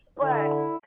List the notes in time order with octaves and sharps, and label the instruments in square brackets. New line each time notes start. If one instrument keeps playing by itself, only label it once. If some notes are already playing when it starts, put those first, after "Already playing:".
[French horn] D3 [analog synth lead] E4